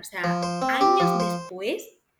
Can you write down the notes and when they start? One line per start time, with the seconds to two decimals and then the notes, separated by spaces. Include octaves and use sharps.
0.24 F3
0.43 C5
0.62 C4
0.81 G4
1.00 F3
1.20 C5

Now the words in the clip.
O sea, años después,